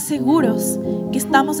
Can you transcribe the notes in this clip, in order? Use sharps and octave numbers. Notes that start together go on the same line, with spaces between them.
C3
F3 G#3 C4
C3
F3 G#3 C4
G#3
D#4 G4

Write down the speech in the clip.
seguros estamos